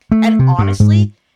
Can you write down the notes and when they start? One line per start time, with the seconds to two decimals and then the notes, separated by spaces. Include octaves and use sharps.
0.12 A3
0.39 C3
0.59 G2
0.80 G#2